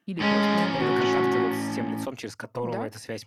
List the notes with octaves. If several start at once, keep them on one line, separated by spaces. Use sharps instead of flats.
A2 G#3 C#4
F#4